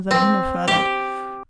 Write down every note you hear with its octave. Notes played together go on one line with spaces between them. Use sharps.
C4
G4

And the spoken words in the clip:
Sabine fördert.